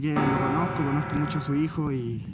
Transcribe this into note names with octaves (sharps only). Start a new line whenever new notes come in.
A1 D2 A2 C3 F#3